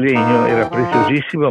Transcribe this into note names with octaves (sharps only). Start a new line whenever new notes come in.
A#3 B3 D#4
D#2 E3 G5
F3
G2 D3 D#4 F#5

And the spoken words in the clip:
legno era preziosissimo